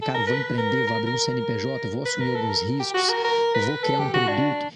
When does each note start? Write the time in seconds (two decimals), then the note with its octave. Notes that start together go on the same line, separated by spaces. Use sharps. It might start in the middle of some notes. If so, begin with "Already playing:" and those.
0.02 A4
0.14 A#4
0.27 B4
0.57 A#4
0.87 A#4
1.06 A#4
1.27 A#4
2.05 B4
2.20 A#4
2.35 A4
2.50 A#4
2.80 G4
2.94 F#4
3.09 A#4
3.24 A#4
3.54 B4
3.83 A4
3.99 G4
4.14 F#4
4.28 D4